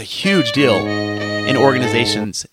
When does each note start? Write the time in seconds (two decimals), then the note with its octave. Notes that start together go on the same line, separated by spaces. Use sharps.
0.25 D5
0.56 G#2 C#5
0.88 D#5
1.19 G#2 D#5
1.83 A4